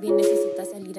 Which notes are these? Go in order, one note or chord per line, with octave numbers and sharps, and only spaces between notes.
F4 G#4 C#5